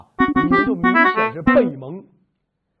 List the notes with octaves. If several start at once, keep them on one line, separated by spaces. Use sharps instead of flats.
C4 F#4
D4
C4 F#4
D4
C4 G4
D4
C4
B3 F#4
E4
F#4
A3
B3 C4